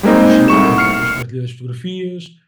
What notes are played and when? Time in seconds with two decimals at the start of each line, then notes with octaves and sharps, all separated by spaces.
0.03 G3 G#3 A#3 C4 D#4
0.48 C2 A2 C#6 E7
0.78 F6 C7 C#7